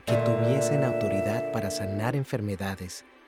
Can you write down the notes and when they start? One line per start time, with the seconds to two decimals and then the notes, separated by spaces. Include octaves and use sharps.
0.08 A#2 D3 A3 E5